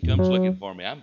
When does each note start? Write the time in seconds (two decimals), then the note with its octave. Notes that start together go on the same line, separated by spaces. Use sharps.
0.03 E2
0.08 A2
0.14 F#2
0.19 F#3